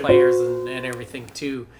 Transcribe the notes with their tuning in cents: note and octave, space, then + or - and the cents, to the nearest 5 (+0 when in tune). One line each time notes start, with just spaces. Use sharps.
F#4 -25 C5 -30